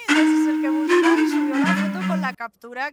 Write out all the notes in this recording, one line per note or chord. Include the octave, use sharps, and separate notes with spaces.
D4
D#4
F4
E4
D#4
D4
C#4
F#3
G3
F#3